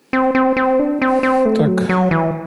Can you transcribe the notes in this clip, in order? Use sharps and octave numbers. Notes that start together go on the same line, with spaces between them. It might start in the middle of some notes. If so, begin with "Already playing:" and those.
C4
C4
C4
D4
C4
C4
A3
F#3
F#3
E3